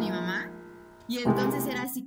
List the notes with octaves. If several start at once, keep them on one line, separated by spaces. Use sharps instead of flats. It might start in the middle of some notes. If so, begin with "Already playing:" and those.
Already playing: A#1 G#2 F3
C2 C3 E3 G#3